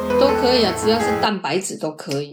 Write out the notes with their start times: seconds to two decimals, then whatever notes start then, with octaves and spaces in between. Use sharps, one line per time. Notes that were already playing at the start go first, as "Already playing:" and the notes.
Already playing: E2 G#3 C5
0.10 E2 B4
0.28 F2 A4
0.47 A3
0.64 A2
0.83 A2
1.00 F2 G#4